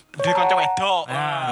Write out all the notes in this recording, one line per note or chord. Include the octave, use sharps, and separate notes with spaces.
C#5
A5
A#5
F#5